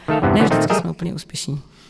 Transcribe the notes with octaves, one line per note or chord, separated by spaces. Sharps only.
D#3 A3 A4 F5
E2 G2 C3 E3 B3
B2 D3 E3 B3 C#4
A#2 D#3 A3 C4 D#4
G3 A3 G#4 A#4 D#5 E5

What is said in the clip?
ne vždycky jsme úplně úspěšní.